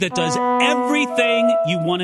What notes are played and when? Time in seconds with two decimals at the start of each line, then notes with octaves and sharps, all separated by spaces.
0.13 B3
1.11 E5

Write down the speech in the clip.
that does everything you want